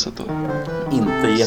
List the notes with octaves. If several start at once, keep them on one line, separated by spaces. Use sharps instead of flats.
A4
D#3 A#4
C#5
D3 C5
E3 B4
D#3
G#4
C3 A4